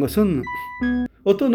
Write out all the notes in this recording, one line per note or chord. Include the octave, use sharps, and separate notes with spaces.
D2
B5 B6
C#2 B3 G#6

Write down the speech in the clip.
것은 어떤